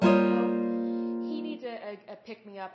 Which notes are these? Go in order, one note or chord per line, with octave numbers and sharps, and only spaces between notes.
G3 A#3 F4 C5 C#5 D#5